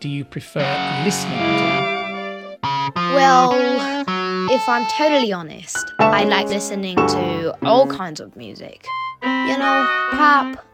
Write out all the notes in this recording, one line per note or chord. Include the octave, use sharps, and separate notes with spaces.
F#2 C#3 F#5
G#3 E4 F5 D6
G3
D5
C#3
F3
C#4
F#3
A4
F#6
G1 A3 E5 A5 C#6 E7
G#3 C#4 G#4
D2 G2 F#4 A4 C#6 E7
C#3
C6
C4 B5
F#4 D#5
C4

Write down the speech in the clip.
do you prefer listening to? Well, if I'm totally honest, I like listening to all kinds of music. You know, pop,